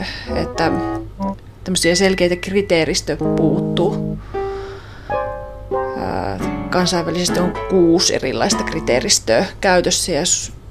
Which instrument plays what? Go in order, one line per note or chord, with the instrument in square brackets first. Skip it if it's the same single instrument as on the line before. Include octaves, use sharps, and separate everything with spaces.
[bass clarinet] D2 [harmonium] B3
[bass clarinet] A2 [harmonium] F#4 G#4 D#5
[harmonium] G#2 C#3 [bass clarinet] G3
[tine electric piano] B6
D#3 G#3
[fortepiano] G4
[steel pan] C5 D5 G#5
G4 C5 A#5
[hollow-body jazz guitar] G#2 C#3 F#3 D4 F#4
F#4 D5 E5
C#5
D2 A2 G#3 C4 E4 A4
A4 C#5 E5 G5 B5
A3 F4 D#5 F#5 B5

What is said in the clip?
että tämmöisiä selkeitä kriteeristö puuttuu. Kansainvälisesti on kuusi erilaista kriteeristöä käytössä ja